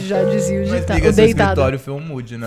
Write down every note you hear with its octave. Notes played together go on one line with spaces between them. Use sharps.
D3 A#4 C5
F2
F2
F#3
F2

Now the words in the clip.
Já dizia o, Mas dita- liga, o seu deitado. escritório foi um mood, né?